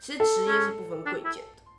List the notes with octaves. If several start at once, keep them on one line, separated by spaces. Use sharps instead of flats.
A4
C#4
D4
E4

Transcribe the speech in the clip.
其实职业是不分贵贱的，